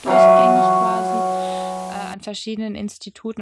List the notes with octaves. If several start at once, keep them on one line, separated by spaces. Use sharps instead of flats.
E3 F#3 B4 F5